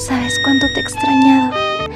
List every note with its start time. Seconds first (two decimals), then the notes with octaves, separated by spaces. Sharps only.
0.25 A#6
0.95 A5
1.53 D#5